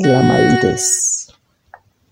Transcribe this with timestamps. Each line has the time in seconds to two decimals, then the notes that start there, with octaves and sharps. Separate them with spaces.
0.04 F#4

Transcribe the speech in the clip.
la madurez.